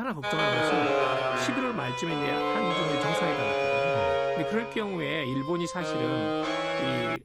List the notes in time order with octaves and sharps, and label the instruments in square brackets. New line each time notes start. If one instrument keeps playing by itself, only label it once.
[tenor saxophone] G#3 [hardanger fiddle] B4
[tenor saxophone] G#3
D#3
D3
[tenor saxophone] C#3 [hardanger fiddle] C5
[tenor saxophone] C3
C3
B2
[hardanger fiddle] B4
B4
[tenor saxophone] D3 [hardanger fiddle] B4
[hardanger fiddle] C5
[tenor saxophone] D#3 [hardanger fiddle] C#5
[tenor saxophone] D3
[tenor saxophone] G#3 [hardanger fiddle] C5
[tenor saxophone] D3
[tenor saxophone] C#3 [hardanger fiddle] B4
[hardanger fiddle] A#4
B4
C5
[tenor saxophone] D#3
[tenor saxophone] E3 [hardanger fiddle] C#5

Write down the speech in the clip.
하나 걱정하는 것은 11월 말쯤에 이제 한중일 정상회담이 있거든요. 음. 근데 그럴 경우에 일본이 사실은 이